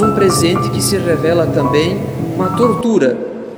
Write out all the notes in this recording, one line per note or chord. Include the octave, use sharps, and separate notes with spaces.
C#2 E6
B2 E6
D6
C#2
B2 D6
C#2
B2
C#2
B2
C#2
B5
B2 C#6
C#2
B2
A1
G2
E6
E3 D6
C#6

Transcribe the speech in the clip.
um presente que se revela também uma tortura